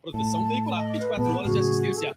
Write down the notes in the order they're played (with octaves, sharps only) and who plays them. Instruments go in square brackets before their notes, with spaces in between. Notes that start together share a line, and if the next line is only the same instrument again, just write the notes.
[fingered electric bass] A2 [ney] A5
[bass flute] D#5
B4
[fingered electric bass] A#2 G#3 [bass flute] B3 [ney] A5
[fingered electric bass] A2 C#3 F#3 [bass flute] F#4 [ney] G#4
[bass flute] A4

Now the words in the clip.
Proteção veicular. 24 horas de assistência.